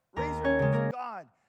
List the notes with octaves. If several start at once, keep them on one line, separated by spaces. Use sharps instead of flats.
D#2 A#4 A#5
C#4 C#5
C#3 G#3
A#3 A#4